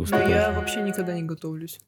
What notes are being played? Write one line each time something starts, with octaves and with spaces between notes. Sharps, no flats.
F3 G#3 F#4 C#5